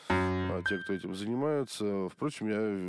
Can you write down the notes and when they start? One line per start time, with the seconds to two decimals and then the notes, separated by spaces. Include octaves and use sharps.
0.10 F#2
0.66 G6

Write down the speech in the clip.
э, те, кто этим занимаются. Впрочем, я